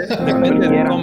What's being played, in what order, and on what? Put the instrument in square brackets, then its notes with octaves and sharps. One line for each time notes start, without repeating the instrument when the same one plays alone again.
[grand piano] F3 [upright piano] C4
[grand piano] A#3 D#4
[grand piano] F3 [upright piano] C4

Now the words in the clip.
Depende de